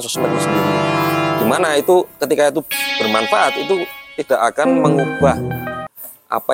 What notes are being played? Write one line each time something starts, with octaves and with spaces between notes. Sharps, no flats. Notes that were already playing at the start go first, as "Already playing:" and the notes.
G2 D3 E3 G3 E4 F4
C#5 G#5
C4
D#3
G5
E2
B2
G5
D#5